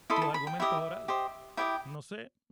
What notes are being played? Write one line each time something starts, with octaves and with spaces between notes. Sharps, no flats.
E4 A4 D#5 C6
B5
A5
B5
G5
E4 G4 D#5 E5
G4 C5 D#5
E4 G4 D#5 G5